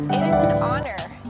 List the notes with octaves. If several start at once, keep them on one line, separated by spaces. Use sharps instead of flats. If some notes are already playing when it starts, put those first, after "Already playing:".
Already playing: D3
G3 F#5
E3 E5
D5 F#5
A2